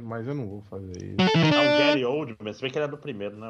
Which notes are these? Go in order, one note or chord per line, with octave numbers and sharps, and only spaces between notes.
F#3
A4
E3
D#3
D4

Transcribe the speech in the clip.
Mas eu não vou fazer isso. Botar um Gary Oldman, se bem que ele é do primeiro, né?